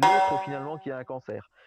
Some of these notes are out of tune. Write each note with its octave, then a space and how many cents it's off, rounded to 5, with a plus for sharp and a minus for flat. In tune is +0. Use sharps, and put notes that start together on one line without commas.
G3 -45